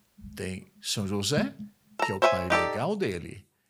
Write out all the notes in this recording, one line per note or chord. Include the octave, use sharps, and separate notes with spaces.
A4 A#5
C5 C#5 E5 F#5 G#5
D#4 G4 A4 D5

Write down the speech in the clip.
Tem São José, que é o pai legal dele.